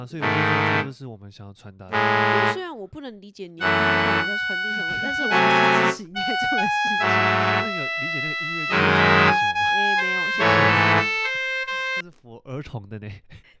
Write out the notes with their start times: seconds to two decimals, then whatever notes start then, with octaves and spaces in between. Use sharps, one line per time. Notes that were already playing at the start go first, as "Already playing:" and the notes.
0.20 G#2 D#3 A3
1.91 A2 G#3
3.60 F#2 E3 A3 F#5
5.30 C3 F#3 A3 G#5
6.15 F#5
6.57 G#5
7.00 G#2 F#3 A3 E5
8.69 F#2 D#3 G#3 D#5
8.98 E5
9.26 G#5
9.54 G#5
9.98 C5
10.39 G#2 E3 A3 C#5
10.68 A4
10.96 A4
11.24 C5
11.67 C5